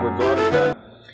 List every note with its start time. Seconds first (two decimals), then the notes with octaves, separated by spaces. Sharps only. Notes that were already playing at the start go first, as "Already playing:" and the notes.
Already playing: F#2
0.21 E4 G4
0.37 A4
0.52 D3 B4